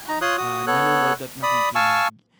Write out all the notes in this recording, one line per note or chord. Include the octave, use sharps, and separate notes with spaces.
D#4 A#5
F4 C#5 C6 D#6 F#6
F#4 D#6
B3 A4 C#5 F#6
D5 B5 D#6
F5 G#5 A5 C#6 E6